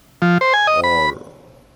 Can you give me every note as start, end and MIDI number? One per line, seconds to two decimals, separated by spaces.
0.22 0.38 53
0.41 0.53 72
0.54 0.67 80
0.67 0.80 75
0.84 1.10 83